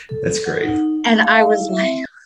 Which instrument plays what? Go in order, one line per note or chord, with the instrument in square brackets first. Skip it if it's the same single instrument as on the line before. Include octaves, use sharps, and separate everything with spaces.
[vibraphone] A4
F#5
D#4
A3
F5
E4
E5
C4